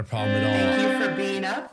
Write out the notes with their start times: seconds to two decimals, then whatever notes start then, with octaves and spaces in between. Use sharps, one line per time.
0.17 C4 D4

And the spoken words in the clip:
a problem at all. Thank you for being up